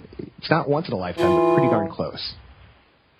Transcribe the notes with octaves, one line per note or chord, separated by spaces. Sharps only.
E3 F4